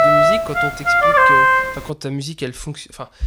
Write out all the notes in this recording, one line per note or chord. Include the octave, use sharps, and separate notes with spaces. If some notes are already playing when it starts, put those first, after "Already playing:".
Already playing: E5
F5
F5
D5
D5
C5